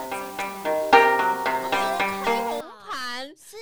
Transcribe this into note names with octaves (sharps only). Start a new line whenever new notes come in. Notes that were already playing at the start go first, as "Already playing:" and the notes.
Already playing: C3
G3
G3
D#3
C3 G4 A#4
F#3
C3
G3
G3
A#3